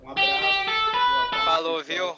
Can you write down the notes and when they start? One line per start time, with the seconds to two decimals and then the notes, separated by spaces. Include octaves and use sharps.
0.17 G4
0.42 G4
0.68 A4
0.94 B4
1.33 A4